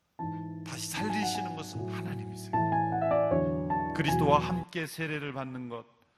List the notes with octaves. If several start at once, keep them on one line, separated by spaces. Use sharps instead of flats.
G#2 E3 A5
G#2 F#3 A5
G#5
F#5
G#5
A2 F#3
A2 E3 A5
G#5
F#5
E5
D5
E2 D3 F#3 C#5
A5
E2 B2 F#3 G#5